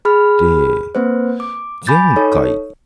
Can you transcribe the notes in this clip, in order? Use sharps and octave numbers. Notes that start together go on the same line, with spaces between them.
G#4 B5 F6
A#3 C4 B4 C5
D6
G#5 B5 D6 G6 A6
D#4 A4 C#5